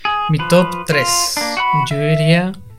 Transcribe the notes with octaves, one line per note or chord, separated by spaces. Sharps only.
G#4
F3 B4
F4
A#3 D4
F#4 F#5 B5
E5